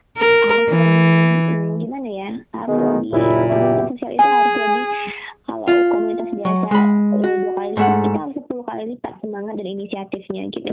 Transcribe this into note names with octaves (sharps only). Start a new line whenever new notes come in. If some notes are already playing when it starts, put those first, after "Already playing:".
A#4
E3
B2 D3 D#3 G#3 B3
F#1 D#2 A#2 E4
B2 E4 G4
G#4 G#5
F4
F#3
G#3 B5
F#4
G#2 A3 F#5